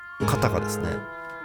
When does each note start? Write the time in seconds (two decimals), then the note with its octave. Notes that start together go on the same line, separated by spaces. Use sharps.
0.20 G#2 G#3 A4 A#4 G#5